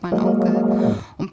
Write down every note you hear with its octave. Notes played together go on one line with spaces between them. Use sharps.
F#3 G#3 A#3